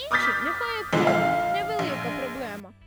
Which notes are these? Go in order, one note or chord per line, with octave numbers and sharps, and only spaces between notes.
D6 D#6 F6 G6 A6 B6
B1 D3 F3 G#3
F5
A#1